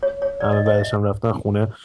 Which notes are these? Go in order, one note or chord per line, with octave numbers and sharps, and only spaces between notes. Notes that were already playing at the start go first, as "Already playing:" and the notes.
C#5
C#5
D5
D#5
D#5
E5